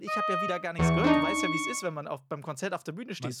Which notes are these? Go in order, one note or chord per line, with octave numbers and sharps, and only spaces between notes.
D#5
E2 C#6
D4 D#4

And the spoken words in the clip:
Ich habe ja wieder gar nichts gehört. Du weißt ja, wie es ist, wenn man auf, beim Konzert auf der Bühne steht.